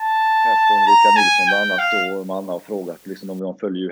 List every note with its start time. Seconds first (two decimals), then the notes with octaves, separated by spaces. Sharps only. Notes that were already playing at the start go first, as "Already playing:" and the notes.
Already playing: A5
0.86 A#5
1.16 G#5
1.47 G5
1.79 F5